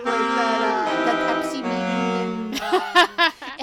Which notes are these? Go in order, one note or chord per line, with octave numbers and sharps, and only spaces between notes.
A#3 C4 G4
E3 F3 C4 D#4 E4 G4
F#3 A#3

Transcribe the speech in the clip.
like that uh that Pepsi meeting in um,